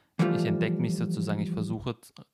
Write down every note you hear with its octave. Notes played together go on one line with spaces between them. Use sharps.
E3 F3 G3 A3 F4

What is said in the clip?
ich entdecke mich sozusagen, ich versuche